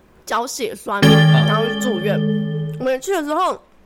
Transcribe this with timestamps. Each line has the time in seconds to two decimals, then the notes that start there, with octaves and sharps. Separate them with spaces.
1.02 D#3 G#3 A4 A6 G7